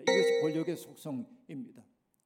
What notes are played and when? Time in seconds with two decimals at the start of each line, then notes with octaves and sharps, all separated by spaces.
0.07 C4 A#4 A#6 B6 C#7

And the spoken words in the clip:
이것이 권력의 속성입니다.